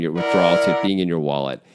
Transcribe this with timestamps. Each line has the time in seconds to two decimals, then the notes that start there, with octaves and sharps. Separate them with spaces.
0.16 E4 A#4 D5 F#5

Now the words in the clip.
your withdrawal to it being in your wallet.